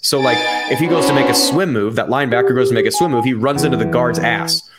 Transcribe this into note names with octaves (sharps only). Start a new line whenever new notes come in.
B3 D#4 G#5 A6 D7
B3 C#4 D4 E4 F#4 C5
G4
G#5
E2 E3